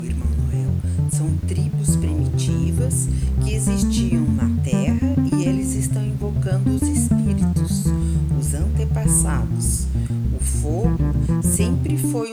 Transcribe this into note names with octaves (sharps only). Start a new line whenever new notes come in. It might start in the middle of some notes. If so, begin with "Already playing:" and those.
Already playing: E3
D2
D2
C3
C3
F2
F2
D3
D3
F2
F2
D3
D3
E2 E3
E2
C3
C3
E2 E3
E2
C3
C3
C2
C2
C3
C3
C2 G3
C2 A3
C3 A#3
C3 A#3
F2 A3
F2 A#3
D3
D3 G3
F2 A#3
F2 C4
D3 C4
D3 D4
D2 C4
D2
C3
C3
D2
D2
C3
C3
E2 C4
E2 D4
D3 A#3
D3 A3
E2 G3
E2 F3
D3 E3
D3 G3
D2 E3
D2
D3
D3
D2
D2
D3
D3
C2 E3
C2
A#2
A#2
C2
C2
A#2
A#2
C2
C2
A#2
A#2
C2 E3
C2 D3
A#2 D3
A#2 E3
E2 F3
E2 F3
C3
C3
D4